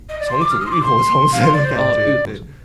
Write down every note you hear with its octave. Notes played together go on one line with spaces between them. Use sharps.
D#5
D5
C6
D6
F6
D#6
C6
D6
C6
F5
C6
D5
C5
D5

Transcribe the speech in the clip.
重组、浴火重生的感哦，觉。对浴火重